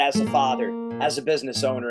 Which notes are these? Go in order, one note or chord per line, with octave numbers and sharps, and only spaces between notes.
A3
A#2 A#3
A#2
A2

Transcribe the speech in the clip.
as a father, as a business owner,